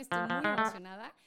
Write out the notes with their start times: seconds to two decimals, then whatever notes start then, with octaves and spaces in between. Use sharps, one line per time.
0.12 F3
0.30 F3
0.44 G#3
0.58 A3